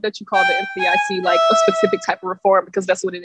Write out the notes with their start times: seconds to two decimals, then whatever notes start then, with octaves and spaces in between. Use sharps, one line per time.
0.34 G5
0.80 G#5
1.26 E5